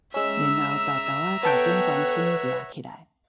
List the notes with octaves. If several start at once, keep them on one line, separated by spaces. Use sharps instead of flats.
G#3 C#4 E5 A#5 E6
B3 A4 B4 C#5 F#5 G5